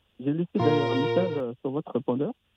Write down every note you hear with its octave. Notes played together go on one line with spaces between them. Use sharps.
A#2 F4 A#4